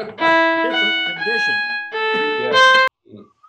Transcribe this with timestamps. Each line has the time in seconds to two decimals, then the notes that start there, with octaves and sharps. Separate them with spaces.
0.19 E4
0.72 F#5
1.18 G#5
1.92 A4
2.53 C5